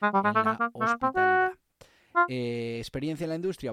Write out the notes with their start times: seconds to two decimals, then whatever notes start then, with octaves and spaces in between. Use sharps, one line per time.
0.03 G#3
0.14 G3
0.24 G#3
0.35 A3
0.46 A3
0.60 A#3
0.80 A3
0.88 A#3
1.03 C4
1.16 F#4
2.16 F4